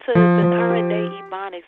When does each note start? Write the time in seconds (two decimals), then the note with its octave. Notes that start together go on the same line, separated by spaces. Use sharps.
0.15 F3
0.42 F3
0.70 G4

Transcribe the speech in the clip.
to the current day ebonics,